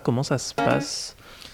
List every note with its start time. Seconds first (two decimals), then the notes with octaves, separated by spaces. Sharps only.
0.58 A#3 C#4
0.70 C#4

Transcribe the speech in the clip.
Comment ça se passe?